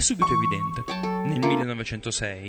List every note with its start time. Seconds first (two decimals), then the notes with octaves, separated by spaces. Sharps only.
0.22 E3 C#6
0.88 F#3 C#5 G5 A5
1.03 A4
1.42 A3 A#3 D4 F4